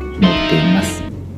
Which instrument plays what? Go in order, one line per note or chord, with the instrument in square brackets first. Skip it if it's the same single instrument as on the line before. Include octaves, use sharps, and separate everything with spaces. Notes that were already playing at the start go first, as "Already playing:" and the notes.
[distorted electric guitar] F3 C6 [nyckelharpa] D#4 [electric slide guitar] A4 E5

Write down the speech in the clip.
思っています。